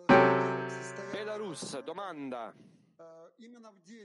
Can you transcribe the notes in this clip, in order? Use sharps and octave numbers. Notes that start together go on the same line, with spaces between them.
C3 F#3 C#4 A4 G5